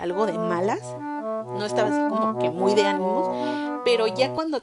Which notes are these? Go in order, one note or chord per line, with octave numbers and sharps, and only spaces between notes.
D4
A3
B2
B2
D4
A3
B2
B2
D4
A3
B2
B2
D4
F#3
B2
D4
B3
F#3
B2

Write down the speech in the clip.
algo de malas, no estaba así como que muy de ánimos, pero ya cuando